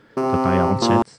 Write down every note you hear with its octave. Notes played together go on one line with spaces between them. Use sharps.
C3
A#2